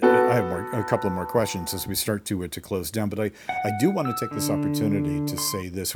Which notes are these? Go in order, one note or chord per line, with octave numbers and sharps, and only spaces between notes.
B3 F#4 A4 B4
F#5
E6
D3
C6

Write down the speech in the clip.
I have more a couple of more questions as we start to uh, to close down, but I I do want to take this opportunity to say this.